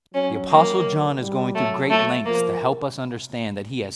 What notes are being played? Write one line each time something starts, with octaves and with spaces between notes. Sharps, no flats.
F#3 C#4
A#3
G3
F#3 A3
A3
F3 A#3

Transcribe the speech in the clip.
The Apostle John is going through great lengths to help us understand that he has